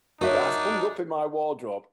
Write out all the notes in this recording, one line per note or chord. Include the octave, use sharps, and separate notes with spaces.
D4 D#4 F#4 A#4 C#5 E5